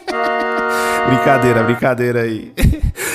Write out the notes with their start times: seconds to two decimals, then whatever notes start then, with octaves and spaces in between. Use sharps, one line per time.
0.11 A#3 F#4 D#5 F5